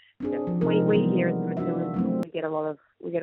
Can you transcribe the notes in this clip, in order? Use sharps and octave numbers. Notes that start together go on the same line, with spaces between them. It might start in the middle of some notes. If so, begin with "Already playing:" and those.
C4 D4 G#4
F3
C3 G#3 C4 D#4 A#4
E3 G3 B3
D4 F4 F#4 E5
F#3 A3 C4